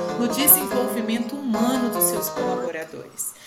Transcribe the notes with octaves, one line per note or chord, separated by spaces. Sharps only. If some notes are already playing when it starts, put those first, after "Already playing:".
Already playing: G#2 F3 A#3
D3 D4
D#3 D#4
F3 F4
G4
F#3 F#4
G3 G4
C3 D#3 G3 G#3 G#4
E2 C#3 E3 G#3 G#4
G#3 G#4
F3 F4
D#3 D#4
D#4
B2 D3 G3 B3 D4